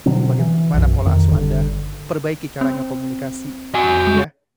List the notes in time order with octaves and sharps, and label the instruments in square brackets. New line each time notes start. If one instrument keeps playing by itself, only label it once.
[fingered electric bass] B2 D3 F#3 C4
E3
B1 F#2
F2 D#3
G1 D3
[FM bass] C4
[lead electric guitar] F#4 G#5
[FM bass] G#3